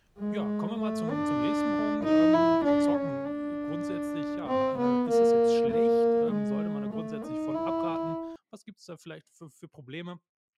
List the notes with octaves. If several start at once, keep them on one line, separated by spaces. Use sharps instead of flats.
G#3
A3
D4
D#4
E4
D4
C#4
D4
C4
B3
A#3
A#3
G#3
A3
D#4
E4